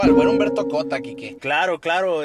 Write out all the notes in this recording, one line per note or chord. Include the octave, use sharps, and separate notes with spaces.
C4 C#4 A#4